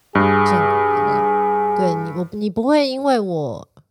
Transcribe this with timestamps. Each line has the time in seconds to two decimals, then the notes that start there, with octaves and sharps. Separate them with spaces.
0.15 G2 G#4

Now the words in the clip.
健骨能量，对你我你不会因为我